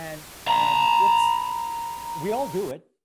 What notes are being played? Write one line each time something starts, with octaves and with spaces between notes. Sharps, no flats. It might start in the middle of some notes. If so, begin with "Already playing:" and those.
A#5 B5